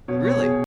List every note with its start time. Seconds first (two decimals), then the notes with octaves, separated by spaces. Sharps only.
0.08 B2 C#5
0.25 C#5
0.40 B2 G#4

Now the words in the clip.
So really,